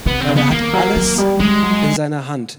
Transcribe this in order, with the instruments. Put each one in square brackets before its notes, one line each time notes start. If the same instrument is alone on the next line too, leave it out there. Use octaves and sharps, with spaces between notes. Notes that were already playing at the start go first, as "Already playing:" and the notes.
[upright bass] C3 [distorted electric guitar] B3
[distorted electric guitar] C4
[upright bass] C#3
[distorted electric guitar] B3
[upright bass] D#3 [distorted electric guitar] A#3
[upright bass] F#3
F#3
G3
[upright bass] G3 [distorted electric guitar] G#3
[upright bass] F#3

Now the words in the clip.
weil er hat alles in seiner Hand.